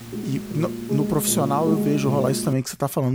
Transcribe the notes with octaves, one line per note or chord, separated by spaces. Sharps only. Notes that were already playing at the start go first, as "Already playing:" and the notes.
Already playing: A#2
G#3 F#4
A#2
G#3 F#4
A#2
G#3 F#4
A#2